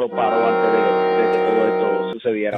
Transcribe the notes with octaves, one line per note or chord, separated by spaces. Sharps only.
F#3 C4 D#4 E4 A#4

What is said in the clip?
lo paró antes de que, de que todo esto sucediera?